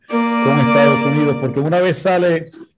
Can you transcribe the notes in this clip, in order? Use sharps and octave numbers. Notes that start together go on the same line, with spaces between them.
A#3 D5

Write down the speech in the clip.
con Estados Unidos, porque una vez sale